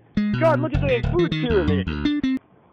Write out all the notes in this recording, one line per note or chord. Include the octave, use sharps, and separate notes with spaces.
G#3
B2
F#1
B2
D1
E3
D#3
D2
F#2
D2
D4
C4